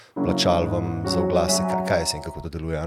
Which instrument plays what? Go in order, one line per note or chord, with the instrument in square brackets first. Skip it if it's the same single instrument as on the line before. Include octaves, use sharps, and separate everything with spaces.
[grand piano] C#3 F#3 A#3 E4
G#2
F#3 C#4 F#4
[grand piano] F#3 [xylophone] E5 G#5
[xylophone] F#5 A#5